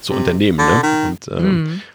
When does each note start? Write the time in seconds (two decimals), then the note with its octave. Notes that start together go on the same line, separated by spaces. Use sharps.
0.10 C3
0.58 D3
0.83 D#3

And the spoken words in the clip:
zu unternehmen. Ne? Und ähm, mhm.